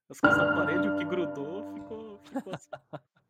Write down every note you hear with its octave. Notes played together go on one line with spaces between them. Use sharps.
G2 D4 F6